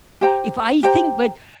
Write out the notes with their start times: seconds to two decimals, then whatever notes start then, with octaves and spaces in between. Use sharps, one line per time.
0.21 G4 C5 G5 A#5
0.83 G4 C5 G5 A#5